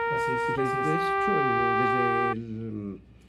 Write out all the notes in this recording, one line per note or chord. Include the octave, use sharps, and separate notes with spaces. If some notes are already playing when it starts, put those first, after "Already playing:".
Already playing: A#4
G4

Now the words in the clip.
Así es, De, así es. de hecho, el- desde el mm,